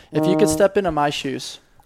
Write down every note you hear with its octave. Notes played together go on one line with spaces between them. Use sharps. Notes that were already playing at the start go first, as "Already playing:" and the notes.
D#3